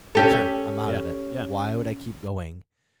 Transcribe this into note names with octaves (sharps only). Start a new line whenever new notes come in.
C#4 G4 A4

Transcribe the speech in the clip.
I'm Sure. done. I'm out of it. yeah. Why would I keep going?